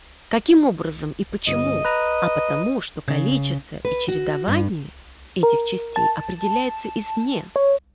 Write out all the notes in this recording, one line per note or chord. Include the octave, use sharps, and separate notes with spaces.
G1 D#5
B4 A#5
C#3
B4
F#4
G2
A#4
A5
C#5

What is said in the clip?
Каким образом и почему? А потому, что количество и чередование этих частей определяется извне,